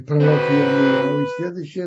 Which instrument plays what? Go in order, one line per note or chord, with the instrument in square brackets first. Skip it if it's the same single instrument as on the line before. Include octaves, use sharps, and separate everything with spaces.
[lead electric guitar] C4 F#4 [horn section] B4